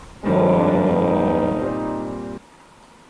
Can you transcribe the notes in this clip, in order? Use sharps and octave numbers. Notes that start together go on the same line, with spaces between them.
G2 D#3 G#3 C4
D4
D#4
A#2 G3 C4